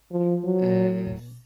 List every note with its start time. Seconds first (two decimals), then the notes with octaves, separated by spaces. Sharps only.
0.11 F3
0.44 F#3